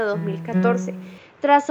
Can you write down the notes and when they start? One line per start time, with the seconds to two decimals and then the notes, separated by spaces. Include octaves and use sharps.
0.13 E3
0.53 F#3